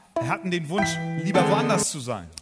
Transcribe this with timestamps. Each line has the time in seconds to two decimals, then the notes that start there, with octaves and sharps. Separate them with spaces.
0.16 E4
0.78 E3 E4 G5 B6
1.34 D3 G#3 C4 A4 F#5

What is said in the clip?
hatten den Wunsch, lieber woanders zu sein.